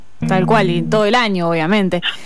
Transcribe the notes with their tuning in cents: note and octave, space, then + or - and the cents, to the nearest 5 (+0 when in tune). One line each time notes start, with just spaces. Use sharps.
E3 -45 A#3 +0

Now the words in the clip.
Tal cual, y todo el año, obviamente.